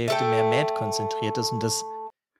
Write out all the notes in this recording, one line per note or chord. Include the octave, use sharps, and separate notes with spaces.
A3 A4 G5